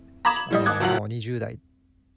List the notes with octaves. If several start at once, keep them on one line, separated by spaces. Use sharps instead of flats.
A#5 B5 D6 D#6 G#6 E7
F#7
A2 G3 D#5
D#2 D6 D#6 F#6 G#6
F#1 C#2 F#3 F#4 F#7